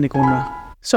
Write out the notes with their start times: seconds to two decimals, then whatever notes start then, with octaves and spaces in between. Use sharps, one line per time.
0.14 G#5
0.19 A5
0.23 B5
0.27 F6